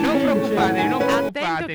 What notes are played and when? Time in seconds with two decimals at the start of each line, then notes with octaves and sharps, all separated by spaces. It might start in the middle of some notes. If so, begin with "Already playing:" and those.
Already playing: E3 A5
0.14 C#4
0.36 A3
0.57 E3 F#5
0.78 D#3 G#5
1.00 C#4 B4